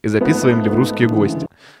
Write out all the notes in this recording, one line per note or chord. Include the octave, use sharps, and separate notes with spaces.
G#2 F3 A3 B3 B4
G#2 F3 A3
D2 C#3 E3